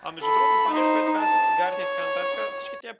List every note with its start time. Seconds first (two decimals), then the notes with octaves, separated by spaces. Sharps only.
0.21 A4 B5
0.71 D#4 C5
1.18 A5
1.70 C#5